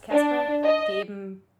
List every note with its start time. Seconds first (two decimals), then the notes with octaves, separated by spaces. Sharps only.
0.11 D4
0.65 D#5